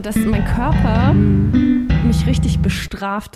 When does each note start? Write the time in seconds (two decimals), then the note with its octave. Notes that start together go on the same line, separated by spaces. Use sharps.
0.16 A3
0.32 F1
0.72 G#1 F#3
1.00 D2 G2 B2 D4
1.53 B3 C4 D4
1.89 F#1 C#2 D#3 E3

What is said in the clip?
dass mein Körper Hm. mich richtig bestraft